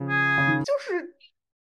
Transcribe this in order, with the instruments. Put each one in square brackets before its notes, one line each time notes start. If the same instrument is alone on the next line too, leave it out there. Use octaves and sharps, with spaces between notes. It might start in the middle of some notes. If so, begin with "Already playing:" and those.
Already playing: [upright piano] C#3 F3
[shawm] G#4
[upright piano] C#3
D#3